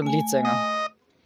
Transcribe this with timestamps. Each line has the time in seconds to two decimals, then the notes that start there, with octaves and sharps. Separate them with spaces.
0.02 A3 G#5
0.45 D#5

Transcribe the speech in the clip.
und Leadsänger.